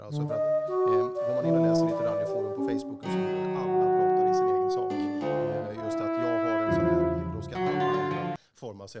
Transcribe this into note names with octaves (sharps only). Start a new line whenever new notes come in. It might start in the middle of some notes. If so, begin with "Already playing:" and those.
D3
D#5
F#4
D5
E3
D5
G4
C#4
D#3 F#3
F#4
D4 D5
D2 F4
E4
E2 G2 C#3 F3
F#3
D3
F4
F4
F3